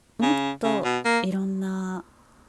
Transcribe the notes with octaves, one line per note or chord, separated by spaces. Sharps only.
C#3
C#3
B2
A#3